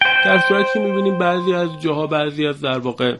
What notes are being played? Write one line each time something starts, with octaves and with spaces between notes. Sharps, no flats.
C5 G5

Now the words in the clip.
در صورتی که می‌بینیم بعضی از جاها بعضی از در واقع